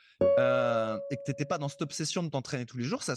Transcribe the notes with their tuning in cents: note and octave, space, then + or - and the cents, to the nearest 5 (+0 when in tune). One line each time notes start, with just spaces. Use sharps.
C#5 +15